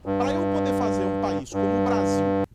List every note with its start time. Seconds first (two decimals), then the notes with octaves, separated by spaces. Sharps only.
0.06 G2
1.53 G2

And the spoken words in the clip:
Para eu poder fazer um país como o Brasil,